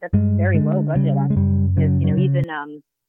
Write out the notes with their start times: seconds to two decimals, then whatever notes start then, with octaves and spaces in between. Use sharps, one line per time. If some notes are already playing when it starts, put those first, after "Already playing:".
0.13 G2 G#3
0.54 D3 G#3
0.96 C#3 G3
1.30 G#3
1.36 F#2 G3
1.77 C#3 F#3
2.04 F#3
2.17 C#3